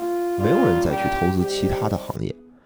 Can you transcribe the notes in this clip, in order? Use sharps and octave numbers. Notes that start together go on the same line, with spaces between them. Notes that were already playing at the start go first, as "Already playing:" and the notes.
Already playing: F4
A#2 G3 A#3 C#4 F4
G4
C3 G3 C4 D#4 G4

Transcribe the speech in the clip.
没有人再去投资其他的行业，